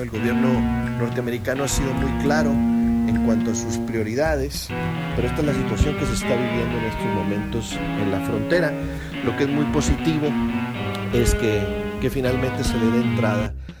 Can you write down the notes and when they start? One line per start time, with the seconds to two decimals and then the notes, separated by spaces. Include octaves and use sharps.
0.15 B2 A#3
1.57 B2
1.67 A#2 E3
3.18 A#3
4.70 B2 E3
4.96 C#3
5.20 B2
5.45 B2 G3
5.84 G3
6.21 G3 G#3
6.47 E3
6.72 D#3
6.97 G3
7.73 C#3 E3
8.48 D#3
9.15 C#3
9.24 B2
9.49 A#2
9.75 B2
9.99 B2
10.24 A#2
10.50 B2
10.76 G#2 G3
11.13 G#3
11.51 G2
12.26 G#2 B3
12.65 A#3
13.02 A#2 G#3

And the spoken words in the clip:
El gobierno norteamericano ha sido muy claro en cuanto a sus prioridades, pero esta es la situación que se está viviendo en estos momentos en la frontera. Lo que es muy positivo es que, que finalmente se le dé entrada